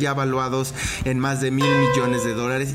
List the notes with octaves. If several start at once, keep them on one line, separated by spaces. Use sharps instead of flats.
B4 C5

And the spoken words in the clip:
ya evaluados en más de mil millones de dólares